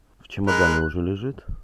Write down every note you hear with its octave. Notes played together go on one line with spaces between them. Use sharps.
G#3 A#4 B5 F#6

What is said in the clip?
В чемодане уже лежит?